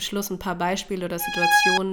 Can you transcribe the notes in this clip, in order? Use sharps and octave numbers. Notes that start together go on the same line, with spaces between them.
G#5